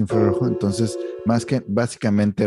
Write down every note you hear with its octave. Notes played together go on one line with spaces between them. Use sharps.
F4 F#4 A4 B4 C#5